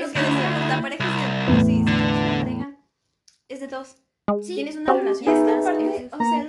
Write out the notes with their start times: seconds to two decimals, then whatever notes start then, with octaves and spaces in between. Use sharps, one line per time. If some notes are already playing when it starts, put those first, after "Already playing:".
0.16 D2
1.00 C2
1.48 E2 A2
1.88 D3
4.28 G#3
4.88 C4 C#4 F#4 G4
5.27 D#4 G#4 B4 E5
6.20 A#3 A#5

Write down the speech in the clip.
lo Es que como- decíamos, la pareja es de... Si, si tienes una pareja, es de dos. Sí. Tienes una relación Y de es que más, aparte, es de o sea, ustedes.